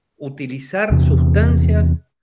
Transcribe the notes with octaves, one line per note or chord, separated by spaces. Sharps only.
E2 C3